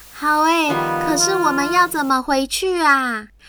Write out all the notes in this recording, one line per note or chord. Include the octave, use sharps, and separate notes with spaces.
D#3 F3 G3 B3
F4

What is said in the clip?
好诶，可是我们要怎么回去啊？